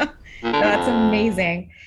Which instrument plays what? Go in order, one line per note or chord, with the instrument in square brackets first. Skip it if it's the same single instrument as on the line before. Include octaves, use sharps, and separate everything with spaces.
[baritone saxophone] A#2
D3
G#2
F2